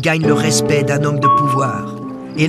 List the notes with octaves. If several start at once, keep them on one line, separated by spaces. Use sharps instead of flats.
B2 A3 D4
C#6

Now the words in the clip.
gagne le respect d'un homme de pouvoir. Et